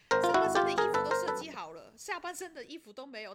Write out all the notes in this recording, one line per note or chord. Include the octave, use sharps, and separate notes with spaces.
G#1 A#4 C5
F4
D3
E4 F#4
G#1
F4 G4
G#1
G1 G#4 A#4
G1 A4 B4
G1 A#4 C5
F#2 A4 B4